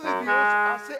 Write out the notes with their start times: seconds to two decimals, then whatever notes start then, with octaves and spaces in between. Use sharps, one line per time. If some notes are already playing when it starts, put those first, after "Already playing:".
0.05 F#2
0.27 G#3